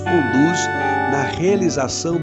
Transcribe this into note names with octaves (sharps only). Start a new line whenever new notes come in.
F4 F#4 F#5 A5
G4 G#4
A#2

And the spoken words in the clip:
conduz na realização